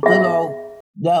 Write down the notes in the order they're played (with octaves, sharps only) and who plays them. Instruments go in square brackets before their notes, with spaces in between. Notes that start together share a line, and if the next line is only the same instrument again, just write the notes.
[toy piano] G#4 E5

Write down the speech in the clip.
طلعوا ده